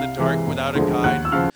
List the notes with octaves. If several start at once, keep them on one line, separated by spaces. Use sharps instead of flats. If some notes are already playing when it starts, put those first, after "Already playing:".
Already playing: C2 F5
C3 E3 G#3
E1
D2 D3 F3 G#3
D#2 F#5 F#6
E6
C#3 F3 F5 F6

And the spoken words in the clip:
the dark without a guide.